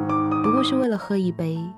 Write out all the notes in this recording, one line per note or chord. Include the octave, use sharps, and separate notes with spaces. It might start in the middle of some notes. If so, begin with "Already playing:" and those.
Already playing: G#2 D#3
D6
D#6
D6
D#6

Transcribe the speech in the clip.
不过是为了喝一杯